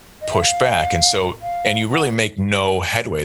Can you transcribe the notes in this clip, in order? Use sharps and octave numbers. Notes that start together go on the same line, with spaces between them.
D#5
E5
F5
F5
F#5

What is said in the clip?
pushback, and so and you really make no headway.